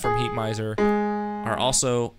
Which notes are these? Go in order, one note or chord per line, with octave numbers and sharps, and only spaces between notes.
G#4
G#3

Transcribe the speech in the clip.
from HeatMiser are also